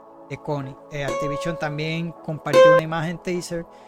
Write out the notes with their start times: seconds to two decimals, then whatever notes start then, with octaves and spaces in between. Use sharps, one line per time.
1.08 C#5
2.53 C5